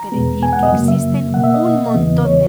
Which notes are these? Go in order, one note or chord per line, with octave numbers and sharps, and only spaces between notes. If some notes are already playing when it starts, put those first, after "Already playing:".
Already playing: A#5
E2 B2 G#3 B3
G#5
F#5
D#5
F#2 C#3 F#3 A#3
E5
B2 A#3 F#5
E5
D#5
E2 C#3 E3 B3
C#5